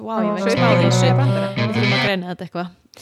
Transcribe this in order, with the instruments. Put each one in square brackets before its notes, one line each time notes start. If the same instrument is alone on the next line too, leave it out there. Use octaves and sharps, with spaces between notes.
[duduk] A3
G#3
G3
[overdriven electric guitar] B2 [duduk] F3
[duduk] G3
F#3
G3
[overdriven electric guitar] A#2 [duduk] G#3
[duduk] A3
[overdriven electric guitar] A#2 [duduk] B3
[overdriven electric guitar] B2
[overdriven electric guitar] C3 [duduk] B3